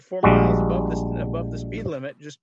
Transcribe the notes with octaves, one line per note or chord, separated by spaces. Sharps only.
A#1 G3 G#3 F#4